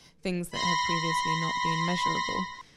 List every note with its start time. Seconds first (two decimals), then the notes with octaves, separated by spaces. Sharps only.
0.51 B5 C6 A#6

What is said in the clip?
things that have previously not been measurable?